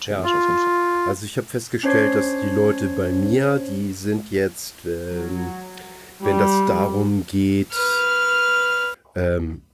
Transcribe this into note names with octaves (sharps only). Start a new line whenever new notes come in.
F4
C#4 D4 C5 C#5 C7
F#3
G3
B4 F6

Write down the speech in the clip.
Challenge ja. auf jeden Fall. Also ich habe festgestellt, dass die Leute bei mir, die sind jetzt ähm, wenn das darum geht, ähm,